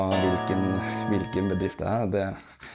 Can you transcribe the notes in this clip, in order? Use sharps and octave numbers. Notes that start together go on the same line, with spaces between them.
A2 F#3 G#3 A3 B3 D5 A#5 G#6